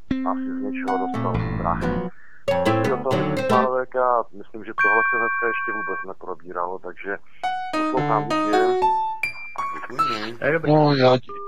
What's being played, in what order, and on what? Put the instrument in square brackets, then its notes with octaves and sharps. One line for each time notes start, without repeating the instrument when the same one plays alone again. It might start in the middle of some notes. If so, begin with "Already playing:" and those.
[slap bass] C4
[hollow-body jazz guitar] F#5
A#2 A3
[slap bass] A1 G2
[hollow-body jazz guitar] F3 F#3 B3
[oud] F2 C#5
A2 C4 E4
D2 B3
D#2 D3 F#3
C4 C5
A3 G4
[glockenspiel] C#6 G6 D7
[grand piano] F#5
D#4
D3
D#4
F#4
A5
D7
C#6
E6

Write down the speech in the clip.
Asi z něčeho dostal strach. Co si o tom myslí pánové? Já myslím, že tohle se dneska ještě vůbec neprobíralo, takže poslouchám, díky. No, já,